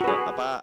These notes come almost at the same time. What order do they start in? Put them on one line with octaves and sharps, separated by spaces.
F#4 B4 G#4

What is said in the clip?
Apa